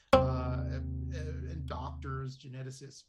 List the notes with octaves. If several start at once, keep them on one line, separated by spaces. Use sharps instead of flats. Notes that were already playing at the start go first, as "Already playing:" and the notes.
D#2 C3 C4